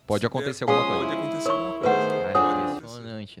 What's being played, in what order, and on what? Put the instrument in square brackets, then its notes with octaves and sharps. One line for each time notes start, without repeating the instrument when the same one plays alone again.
[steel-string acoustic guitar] F3 G#3 C#4 [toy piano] G#4 F5 G#5 [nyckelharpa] C6 D#6
[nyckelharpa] E4
[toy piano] A#4 C#6 [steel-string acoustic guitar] C#5
[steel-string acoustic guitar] D#3 A3 B3 [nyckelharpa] G#4 C5 [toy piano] B4 F#5
[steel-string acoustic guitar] F2 C4 G#4 [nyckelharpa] D4 [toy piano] C#5 F#5 D#6